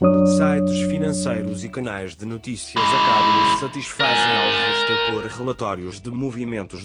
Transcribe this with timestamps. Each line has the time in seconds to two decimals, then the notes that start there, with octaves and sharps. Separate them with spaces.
0.01 F#2 F#3 D4 C#5 D#6
2.77 E3 G#3
4.00 A#4 G#5